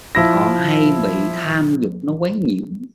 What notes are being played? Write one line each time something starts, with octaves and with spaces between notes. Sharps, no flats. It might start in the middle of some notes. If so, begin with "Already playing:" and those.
F3 E4 A#6